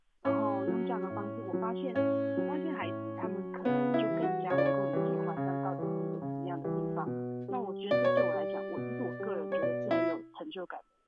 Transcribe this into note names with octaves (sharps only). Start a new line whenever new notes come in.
A2 C#4
F#3
A2
F#3
A2 C#4
F#3
A2
F#3
C#3 B3
E4
E3 G3
F#4
C#3 C#5
D5
C#5
E3 G3
C#3
E3 G3
C#3
E3 G3
B2
G3
B2 D5
C#5
D5
G3
B2
G3
C#5
B2 D5
E4